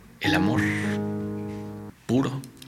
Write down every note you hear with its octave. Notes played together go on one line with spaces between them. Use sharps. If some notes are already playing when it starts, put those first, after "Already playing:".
D#3 G#5
G#2
G#3